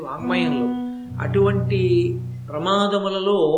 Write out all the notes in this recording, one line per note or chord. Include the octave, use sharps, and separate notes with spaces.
B3
F#2 B2